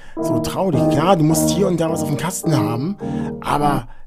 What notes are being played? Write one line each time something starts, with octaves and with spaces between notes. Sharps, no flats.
D#3 A#3 E4
E2 D#3 A#3 D#4 G4
D#2 D#3 A#3 D#4
G2 G3 A#3 D#4
D#3 G#3 D#4 G4
D#2 C#3 G3 A#3
D#3 G3